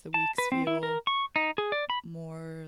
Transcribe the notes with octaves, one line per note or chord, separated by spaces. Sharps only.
A5
B4
C4
E4
A#4
C#6
D#4
G#4
D5
B5